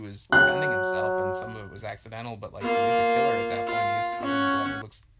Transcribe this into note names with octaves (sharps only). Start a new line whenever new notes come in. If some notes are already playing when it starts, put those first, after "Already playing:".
F#3 F#6
A#3 F4
F4
C#4 F#5